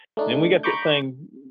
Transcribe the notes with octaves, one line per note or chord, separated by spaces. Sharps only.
A3 D4 D#4
A#5 B5 C#6 D6 G6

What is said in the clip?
and we got that thing